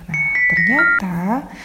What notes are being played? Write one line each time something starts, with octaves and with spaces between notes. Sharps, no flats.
C#7
B6
A#6
F6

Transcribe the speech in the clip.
Nah, ternyata